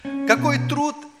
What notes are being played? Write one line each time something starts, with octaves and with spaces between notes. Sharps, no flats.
C#4
B2